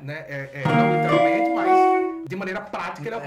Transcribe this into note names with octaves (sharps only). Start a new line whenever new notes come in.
D#3 A#3 F5
E4 D5
F#4